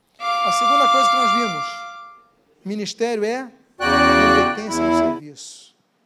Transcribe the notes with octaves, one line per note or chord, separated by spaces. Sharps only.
F5 D6
E2 C#3 F#4 D5 G5 F#6
E2 E4